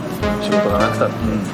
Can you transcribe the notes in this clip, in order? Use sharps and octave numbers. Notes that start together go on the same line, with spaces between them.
G#3
G#3 D#5
A2 D5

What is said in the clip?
仕事がなくたってうん。